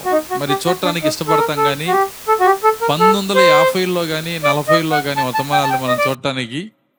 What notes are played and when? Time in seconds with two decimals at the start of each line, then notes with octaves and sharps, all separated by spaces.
0.05 F#4
0.12 D#4
0.30 F#4
0.49 G4
0.66 F#4
0.84 D4
1.03 D#4
1.27 A4
1.39 A#4
1.57 A4
1.87 F#4
1.92 G4
2.28 A4
2.40 F#4
2.46 G4
2.64 A4
2.82 A#4
3.00 A4
3.35 C5
4.44 D5
4.68 D#5
4.92 F#5
5.16 A5
5.34 A5
5.52 G5
5.64 A5
5.70 G5
5.87 D#5
5.98 D5